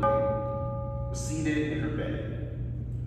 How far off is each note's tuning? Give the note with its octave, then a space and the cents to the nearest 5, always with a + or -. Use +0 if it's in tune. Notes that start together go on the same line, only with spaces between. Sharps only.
C#5 +0 G#5 +25 D6 +40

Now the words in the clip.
name, was seated in her bed,